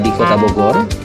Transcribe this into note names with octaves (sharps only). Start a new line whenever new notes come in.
G4
F3
A#3
G4
A#4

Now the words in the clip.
di Kota Bogor